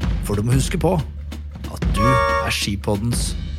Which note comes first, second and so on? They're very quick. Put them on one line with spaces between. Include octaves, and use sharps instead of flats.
C#6 C#5 D6 A#4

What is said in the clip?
for du må huske på at du er skipoddens